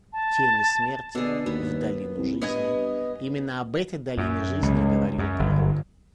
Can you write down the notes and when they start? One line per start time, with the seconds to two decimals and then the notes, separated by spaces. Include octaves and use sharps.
0.13 A5
1.15 B2 D3 G#4
1.46 D#2 B3
2.17 C2
2.42 G2 B3 D#5 G#5
4.18 F#2
4.62 C#2
5.18 F#2
5.39 G1